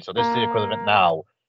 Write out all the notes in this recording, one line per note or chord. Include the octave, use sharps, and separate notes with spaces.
A#3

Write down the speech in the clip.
So this is the equivalent now.